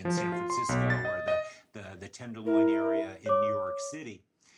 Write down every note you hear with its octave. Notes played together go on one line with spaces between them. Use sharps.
F3
F3
F4
C6
B1
A6
D#5
D#5
E4 A#4
C#5 D6